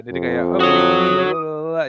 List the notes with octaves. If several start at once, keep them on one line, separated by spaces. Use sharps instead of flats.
F2
F#4 C#5 D#6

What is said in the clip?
Jadi kayak oh beliin ini bla bla bla.